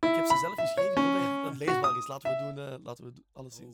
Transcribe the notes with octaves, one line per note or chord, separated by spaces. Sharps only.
E4
B5
E5
C#5
C#4
F#4
D#6
E5